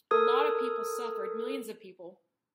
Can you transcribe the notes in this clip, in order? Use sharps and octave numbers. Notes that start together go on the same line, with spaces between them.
A4 A#4 D#6 G#6